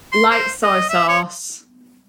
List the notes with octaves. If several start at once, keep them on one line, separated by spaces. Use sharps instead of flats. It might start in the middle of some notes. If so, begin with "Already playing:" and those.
C6
C5
D#5
E5
C#5